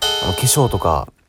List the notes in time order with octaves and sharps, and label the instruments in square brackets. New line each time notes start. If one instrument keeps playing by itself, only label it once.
[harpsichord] G#4 A4 D#5 F#5